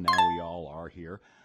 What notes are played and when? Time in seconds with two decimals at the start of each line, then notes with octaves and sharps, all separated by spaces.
0.08 C6
0.13 G#6
0.18 A5